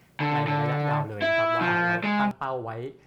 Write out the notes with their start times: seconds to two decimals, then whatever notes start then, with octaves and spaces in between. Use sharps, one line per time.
0.20 D3
0.47 D3
1.22 E4
1.61 F3
2.04 G#3